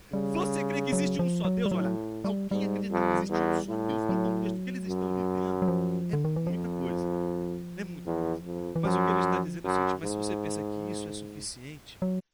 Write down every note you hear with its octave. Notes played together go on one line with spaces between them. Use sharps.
C#3 G3
F#3
F3
F#3
G3
A2 F#3
G3
G#2 G3
F2
E2
A2
F#3
F#2
F#3
F3
D3
D#3
E3
F2 F3
E2
F2
E3
F#2 F3
F#2
G#2
F#3